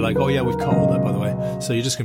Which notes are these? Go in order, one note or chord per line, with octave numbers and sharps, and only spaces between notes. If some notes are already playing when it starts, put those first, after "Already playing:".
Already playing: D#2 C#3 F#3
B4
A#4
F5
C#2 B2 F#3 D#5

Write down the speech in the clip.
like, "Oh yeah, we've cut all that, by the way." So you're just going